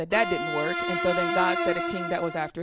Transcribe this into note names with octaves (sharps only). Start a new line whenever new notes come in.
F4 F5